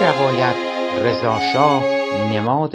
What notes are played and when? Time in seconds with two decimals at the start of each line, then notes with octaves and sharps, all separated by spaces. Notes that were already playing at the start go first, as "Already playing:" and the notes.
Already playing: C4 F4 G#4 F5
0.28 D#5
1.28 C#4 G#4 F#5
1.79 C#5